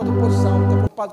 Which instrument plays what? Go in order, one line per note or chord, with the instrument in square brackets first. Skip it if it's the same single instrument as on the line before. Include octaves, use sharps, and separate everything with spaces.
[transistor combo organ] G2 B3